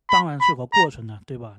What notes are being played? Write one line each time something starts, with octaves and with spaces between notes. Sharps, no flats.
B5
B5
A#5